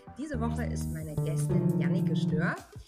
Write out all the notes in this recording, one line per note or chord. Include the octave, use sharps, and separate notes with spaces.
D#2
D3
C3 D#3 F3 F#3